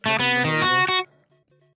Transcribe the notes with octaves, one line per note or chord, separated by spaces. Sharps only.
A3
B3
D#3
F#4
F#4